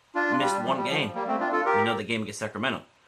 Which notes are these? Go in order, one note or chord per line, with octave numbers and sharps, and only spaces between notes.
D4 F4
G3
F3
G3
F3
G3 A#3
A3 C4
D4 F4
F4 A4
G4 A#4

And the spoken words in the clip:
missed one game. We know the game against Sacramento.